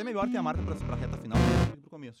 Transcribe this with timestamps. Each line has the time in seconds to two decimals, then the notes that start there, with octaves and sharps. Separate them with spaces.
0.22 B3
0.55 E2 G2
0.80 D#1
1.34 D2 B2 F3 A#3
1.55 A1 A2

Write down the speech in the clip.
até melhor ter a Marta pra, pra reta final do jogo do que pro começo,